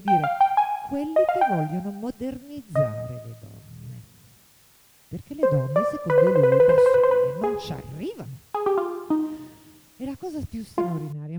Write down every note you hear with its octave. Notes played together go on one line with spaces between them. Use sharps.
G5
F5
G5
G#5
D#5
F5
G5
D#5
C5
D5
B4
C5
B4
C5
B4
C5
B4
C5
B4
C5
B4
C5
B4
G#4
G#4
G4
F4
D#4
F4